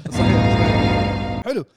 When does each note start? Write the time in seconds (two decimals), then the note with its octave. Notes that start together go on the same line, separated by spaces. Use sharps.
0.12 A1 D2 G2 B2 D#4 F5